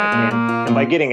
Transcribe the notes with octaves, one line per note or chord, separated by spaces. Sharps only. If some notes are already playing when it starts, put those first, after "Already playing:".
Already playing: G#3
A#2
A#2 A#3
F4
A#2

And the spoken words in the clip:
it. And and by getting